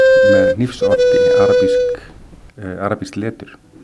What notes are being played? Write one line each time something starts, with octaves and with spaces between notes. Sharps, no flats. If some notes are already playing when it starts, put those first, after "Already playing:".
Already playing: C5
B4
C5
B4